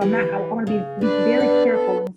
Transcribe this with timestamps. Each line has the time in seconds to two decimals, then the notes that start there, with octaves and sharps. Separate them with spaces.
0.01 E3 G3
0.67 C#3
1.01 D3 D4 B4 D5
1.40 B3
1.71 A4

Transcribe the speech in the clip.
I'm not, I, I want to be, be very careful in